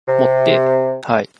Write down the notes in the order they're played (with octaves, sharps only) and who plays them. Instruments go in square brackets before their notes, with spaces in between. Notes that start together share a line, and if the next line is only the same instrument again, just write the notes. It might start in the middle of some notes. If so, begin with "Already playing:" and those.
[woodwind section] C3